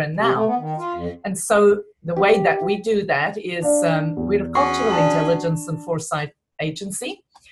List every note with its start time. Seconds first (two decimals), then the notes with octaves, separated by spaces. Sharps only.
0.17 C3
0.33 A3
0.46 B3
0.58 D#3
0.77 F4
0.93 F2
2.16 G4
3.62 D4 F5
4.17 E2
4.55 C#4 F#4 G#4 B4 C#6 C7
4.90 D4 A5 F#7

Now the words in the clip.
and now. And so the way that we do that is um, we're a cultural intelligence and foresight agency,